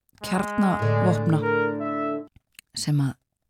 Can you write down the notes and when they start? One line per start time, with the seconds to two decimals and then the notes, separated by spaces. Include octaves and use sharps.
0.23 G#3
0.79 A2 D3
1.42 A#4
1.80 E5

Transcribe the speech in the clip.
kjarnavopna sem að